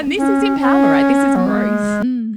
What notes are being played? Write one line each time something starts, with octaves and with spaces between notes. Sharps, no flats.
C#4
C#4
F#3
G#3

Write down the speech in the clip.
and this is empowerment, right? This is mm, growth mm.